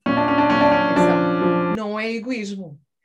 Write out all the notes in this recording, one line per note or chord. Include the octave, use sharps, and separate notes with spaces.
A#2 C#4
D4
C#4
D4
A#2 C#4
D4
C#4
F3 D4
F3